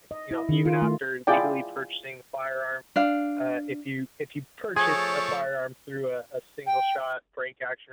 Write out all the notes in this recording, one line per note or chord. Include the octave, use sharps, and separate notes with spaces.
D#5
E4
D#3
F4
A3
E4 F4 G#4 D5 G5
D4 F5
F3 A3 G#4 C#5
G5